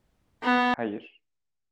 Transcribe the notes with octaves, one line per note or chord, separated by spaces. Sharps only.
B3